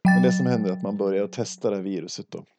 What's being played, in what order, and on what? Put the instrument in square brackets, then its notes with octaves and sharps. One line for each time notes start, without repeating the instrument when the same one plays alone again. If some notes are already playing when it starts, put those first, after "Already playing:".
[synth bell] F#3 G5 A6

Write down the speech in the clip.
Men det som händer är att man börjar testa det här viruset då.